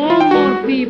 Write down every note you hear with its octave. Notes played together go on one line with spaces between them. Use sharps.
F4
G5
F#4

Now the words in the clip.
όμορφη